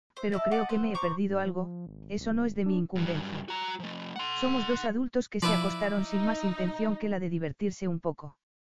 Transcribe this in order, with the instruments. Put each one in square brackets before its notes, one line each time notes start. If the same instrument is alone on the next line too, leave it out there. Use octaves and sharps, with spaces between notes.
[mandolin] C5
E4 D#5 F5 A5
D#5 F#5 A5 D6
B3 C4 C5 F#5
C5 A#5 C#6 D6
[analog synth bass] G2
F3
G#1
G#1
C2
G1
D4
[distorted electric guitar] G2 F#3
F#4 A#5
F3 A3
F#5 C6
[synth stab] F3 [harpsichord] E4 B4 D5
[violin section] D#4